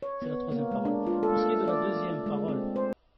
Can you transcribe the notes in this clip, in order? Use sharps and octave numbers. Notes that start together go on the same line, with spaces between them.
C#5
B3
A#3
G#3
D4
F4
A4
A3
D5
G#3
C4
C5